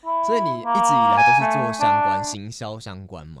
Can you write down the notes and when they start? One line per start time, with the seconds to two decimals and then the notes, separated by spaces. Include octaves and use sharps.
0.06 E4
0.65 A#3
1.17 G#5
1.40 A3
1.80 D4